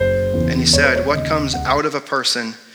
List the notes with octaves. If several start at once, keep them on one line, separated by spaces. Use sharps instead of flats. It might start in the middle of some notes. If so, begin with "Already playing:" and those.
Already playing: F#1 C5
E2 C#3 E3
E1 C#5
C5
C#5
D#2 C#3 D#5
C#2 F#5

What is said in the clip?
and he said, What comes out of a person